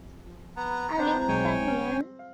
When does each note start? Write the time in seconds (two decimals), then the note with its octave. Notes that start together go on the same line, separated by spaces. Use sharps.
0.57 B3 A#5
0.98 B3 C4 D4 C5
1.29 B1 G#3 C#5 G5 G#5
1.68 C#4